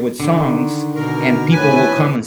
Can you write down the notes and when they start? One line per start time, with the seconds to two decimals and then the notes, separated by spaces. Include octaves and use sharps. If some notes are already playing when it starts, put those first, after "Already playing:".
0.20 D3 D#3
0.95 B2 A#4
1.51 A2 B4 G#5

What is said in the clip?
with songs, and people will come and